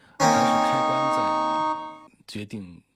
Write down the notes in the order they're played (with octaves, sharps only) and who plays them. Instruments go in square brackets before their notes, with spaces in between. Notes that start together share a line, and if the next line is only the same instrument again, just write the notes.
[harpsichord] A#3 C4 C#4 [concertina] D#4 C#6